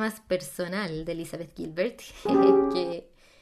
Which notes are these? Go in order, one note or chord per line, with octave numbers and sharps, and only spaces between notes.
C#4 G4 G#4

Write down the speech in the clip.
más personal de Elizabeth Gilbert, que,